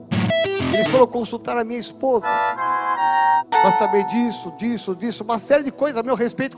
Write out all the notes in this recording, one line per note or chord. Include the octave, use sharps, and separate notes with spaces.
F#2 A2
E5
G4
F2 C3
E5
D3 D#4
B4 D5 E5 F5 A5
E4 F#4 C5 G#5 C6
C#4 G5 A#5
A4 F#5 A#5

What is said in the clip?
Eles foram consultar a minha esposa para saber disso, disso, disso, uma série de coisas a meu respeito